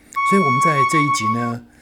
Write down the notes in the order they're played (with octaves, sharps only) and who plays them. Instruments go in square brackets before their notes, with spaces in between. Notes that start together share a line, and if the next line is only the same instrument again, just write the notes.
[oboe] C#6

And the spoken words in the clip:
所以我们在这一集呢，